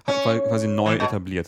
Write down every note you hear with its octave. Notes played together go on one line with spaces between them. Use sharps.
C#4
E3
B2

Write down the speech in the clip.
qua- quasi neu etabliert.